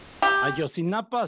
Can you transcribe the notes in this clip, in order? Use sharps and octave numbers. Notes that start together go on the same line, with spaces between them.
G4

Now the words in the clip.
Ayotzinapa,